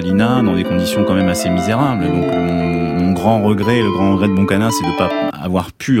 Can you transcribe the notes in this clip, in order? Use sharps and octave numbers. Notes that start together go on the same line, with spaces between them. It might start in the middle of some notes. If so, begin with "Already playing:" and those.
Already playing: B4
A3
E4 G4
A3 C5
E4 G4 C5
A3 F5
E5
E4 G4
F5
C4
F4 A4
E5
C4 F5
F4 A4
C4
F4 A4
C4
B5
F4 A4
C6
D4
A4
D4
B5
A4 G5
D5
D4 E5